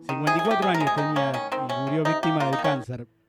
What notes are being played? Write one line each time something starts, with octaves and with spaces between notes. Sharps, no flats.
D#3
C3 G#4
G#4
C3
G4
C3 G#4
A#4
G#3
G#4
D#3 D#4
A#3 C#4
D#3 C#4
D#3 C4
C3 C#4
C3
C3 D#4
A#3 G4
A#3 F4
D#4
D#3
C#4